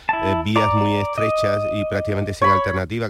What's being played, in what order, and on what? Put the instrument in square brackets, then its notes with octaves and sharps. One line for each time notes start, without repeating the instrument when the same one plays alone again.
[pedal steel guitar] E4 A5
[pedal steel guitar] D5 A#5 [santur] D6
[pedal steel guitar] D#5
[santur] C#5 B5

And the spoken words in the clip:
eh, vías muy estrechas y prácticamente sin alternativa,